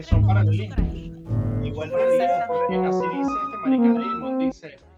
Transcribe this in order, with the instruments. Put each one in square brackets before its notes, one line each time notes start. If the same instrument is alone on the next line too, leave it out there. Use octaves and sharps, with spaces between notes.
[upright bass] G#2
E3
[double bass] G1 A2
[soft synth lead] C5
F5
B4
F#3
B4
C#4
D#6
C4
A#3
E6
C4